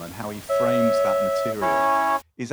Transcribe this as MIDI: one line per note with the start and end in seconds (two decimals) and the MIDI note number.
0.49 1.52 73
0.49 1.51 76
1.61 2.16 61
1.61 2.16 64
1.61 2.16 73